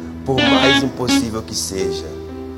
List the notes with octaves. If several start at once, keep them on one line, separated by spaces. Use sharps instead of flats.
D4
C#4
C4
C#4
C#4